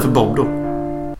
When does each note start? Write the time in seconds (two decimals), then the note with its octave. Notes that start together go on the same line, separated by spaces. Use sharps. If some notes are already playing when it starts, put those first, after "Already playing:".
0.02 D3
0.22 F4
0.42 D4
0.63 F4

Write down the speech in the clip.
för Bob då?